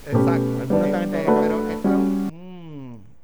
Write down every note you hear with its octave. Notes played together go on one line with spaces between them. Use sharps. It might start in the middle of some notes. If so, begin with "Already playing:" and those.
B2 A3 C#4 G4 B4
G3 B3 D4
A3 D4 F#4 B4
G3 C#4 F#4